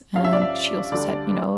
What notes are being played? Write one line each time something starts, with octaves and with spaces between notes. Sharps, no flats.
G2 F3 C#4 F5
E5
D5
E5
D2 D3 G3 D4 D5